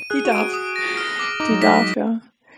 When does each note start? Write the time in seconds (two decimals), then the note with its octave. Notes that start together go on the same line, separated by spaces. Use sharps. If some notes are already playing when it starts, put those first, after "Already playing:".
Already playing: D#7
0.10 G#4 F#6
0.25 F#4
0.32 D7
0.54 D#6
0.76 A#6
0.97 F6
1.19 D6
1.40 D#4 D6
1.51 F#3
1.54 G#3
1.62 B6
1.70 F#3